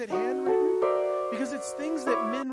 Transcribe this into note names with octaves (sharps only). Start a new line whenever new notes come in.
D#4 F#4 D#5
F#4 A4
A#4 C5 D5 E5
E4 C#5 E5 D6